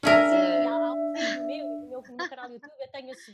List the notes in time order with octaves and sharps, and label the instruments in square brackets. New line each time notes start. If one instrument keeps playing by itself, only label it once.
[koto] C#4 G#4 A#4 [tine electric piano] D4 E5